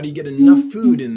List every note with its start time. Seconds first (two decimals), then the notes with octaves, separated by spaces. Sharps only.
0.38 C#4
0.83 B3